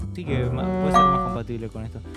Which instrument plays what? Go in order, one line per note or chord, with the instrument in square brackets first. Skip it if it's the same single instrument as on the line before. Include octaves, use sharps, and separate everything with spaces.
[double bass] D#2 B2
F#3
[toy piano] F5 D6